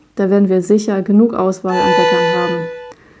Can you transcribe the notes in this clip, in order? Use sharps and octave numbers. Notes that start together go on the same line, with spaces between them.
B4 A5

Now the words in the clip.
Da werden wir sicher genug Auswahl an Bäckern haben.